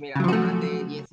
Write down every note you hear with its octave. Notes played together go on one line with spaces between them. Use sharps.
C#3 F3 F#3 A3 F#4